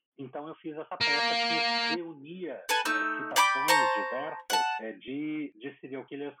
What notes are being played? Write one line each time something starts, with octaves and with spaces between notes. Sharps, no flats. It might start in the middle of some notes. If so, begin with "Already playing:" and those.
A#3
A4 B4 G#5 A5
A3 D#4 E6
D5 G5 B5 D6
C5 A5 A#5 C#6
F#5 A5